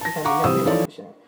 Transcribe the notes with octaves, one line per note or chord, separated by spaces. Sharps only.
A5 A#6
F5 F#5 A#5 C#6 D6
C3 E3 G3 C5 D#6 E6
E3 F3 D#4 A4 C#5 D5